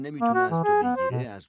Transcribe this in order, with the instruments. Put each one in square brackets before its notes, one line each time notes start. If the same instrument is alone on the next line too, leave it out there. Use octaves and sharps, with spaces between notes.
[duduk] A#3
F#4
E3
G#4
B3
C5
B2